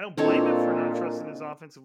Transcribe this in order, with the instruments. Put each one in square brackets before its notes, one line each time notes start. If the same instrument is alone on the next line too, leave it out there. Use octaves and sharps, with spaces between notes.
[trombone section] A#2 [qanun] C4 A4 C#5 [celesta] D4 E4 D#5